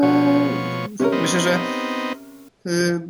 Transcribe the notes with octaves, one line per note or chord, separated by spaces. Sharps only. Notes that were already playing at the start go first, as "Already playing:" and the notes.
B2 F3 F#4 C#5
C3 C#4 A#4
B3 C4 D#4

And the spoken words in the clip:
E, myślę, że e,